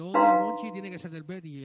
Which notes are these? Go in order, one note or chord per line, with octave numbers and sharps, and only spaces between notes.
D4 D#4 B4 F5 A#5 C6